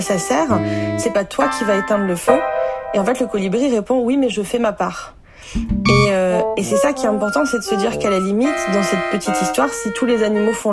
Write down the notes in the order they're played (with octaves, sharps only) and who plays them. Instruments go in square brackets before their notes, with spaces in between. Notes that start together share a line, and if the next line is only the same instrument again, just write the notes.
[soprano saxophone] G4
[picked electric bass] G#2 [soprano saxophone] E4
[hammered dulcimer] C4 D5 A5 C6
[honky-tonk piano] B4 C5 D#5 E5 G5
[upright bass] D4
G3 D4
[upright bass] F1 [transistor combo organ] C#6 D6
[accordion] A3
A#2
C#5
C4
F6
G4
D2
E6
[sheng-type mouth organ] F4 D#5 E5 G5 C6
D#4 C5 F#5 F6
A#4
A#4 A#5